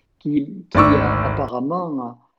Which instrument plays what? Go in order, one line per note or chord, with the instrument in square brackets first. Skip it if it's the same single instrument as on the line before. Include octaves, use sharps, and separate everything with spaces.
[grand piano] G#1 D2 D5 C#6 E6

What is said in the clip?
qui, apparemment